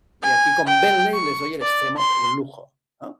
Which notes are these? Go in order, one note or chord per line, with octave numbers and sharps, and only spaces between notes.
G#5
G5
C#6
D5
C6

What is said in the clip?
Y aquí con Bentley les doy el extremo lujo.